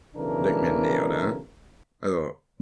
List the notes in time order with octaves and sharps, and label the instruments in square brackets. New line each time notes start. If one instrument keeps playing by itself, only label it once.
[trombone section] B1 C#3 E3 D4 A4 A#4